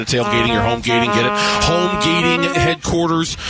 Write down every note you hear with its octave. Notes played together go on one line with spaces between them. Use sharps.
G#3
A#3
A#3
G#3
G#3
B3
C#4
F4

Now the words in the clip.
of tailgating, your home gating, get it? Home gating headquarters.